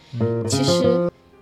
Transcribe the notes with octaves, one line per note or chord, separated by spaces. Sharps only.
A#2
A#2
C#3
F3
F3